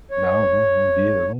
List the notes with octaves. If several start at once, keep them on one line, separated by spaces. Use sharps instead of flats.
C#5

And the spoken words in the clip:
Não, não, não vi, eu não...